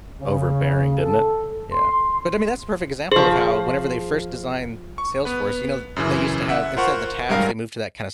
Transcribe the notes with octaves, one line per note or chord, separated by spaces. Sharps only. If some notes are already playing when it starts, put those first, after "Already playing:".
C#3
A4
C6
F3 G#4 C5
C#6
B3 B4
F#2 C#3 E3
E5 F#5
F4 A#4 C5 F#5 C#6
A1 G2 G3 G#3 A#4 F5